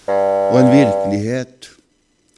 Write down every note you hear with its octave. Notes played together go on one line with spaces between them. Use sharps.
G2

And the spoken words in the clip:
og en virkelighet.